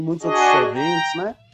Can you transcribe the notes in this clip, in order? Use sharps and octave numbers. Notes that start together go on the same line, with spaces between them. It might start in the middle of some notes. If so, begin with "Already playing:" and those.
D4 F#4 G#4 D#5
G5 A#5